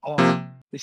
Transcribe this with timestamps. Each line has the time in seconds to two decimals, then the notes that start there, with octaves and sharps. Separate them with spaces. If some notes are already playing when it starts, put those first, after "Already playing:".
0.18 C3 F3 A#3